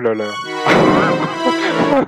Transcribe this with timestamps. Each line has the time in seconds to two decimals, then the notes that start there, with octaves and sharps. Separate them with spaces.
0.13 C#6 F#6
0.43 D#3 F#4 B5
0.80 C5
1.24 E4 B5
1.61 E3 A3 D4 A#4 C#5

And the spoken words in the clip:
là là.